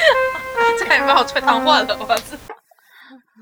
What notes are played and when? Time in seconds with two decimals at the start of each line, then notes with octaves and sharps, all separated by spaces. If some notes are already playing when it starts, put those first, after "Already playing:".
0.14 C5
0.57 A#4
0.99 C#4
1.42 C4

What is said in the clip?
差点把我踹瘫痪了，我操！